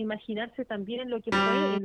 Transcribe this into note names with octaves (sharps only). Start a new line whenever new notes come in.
G3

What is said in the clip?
imaginarse también lo que fue en